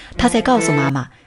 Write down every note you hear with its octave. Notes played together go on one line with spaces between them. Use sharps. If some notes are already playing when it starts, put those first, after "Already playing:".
F3
E3 A4 C5